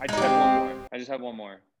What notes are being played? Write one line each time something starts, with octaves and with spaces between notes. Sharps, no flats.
G#3 C4 D#4 G4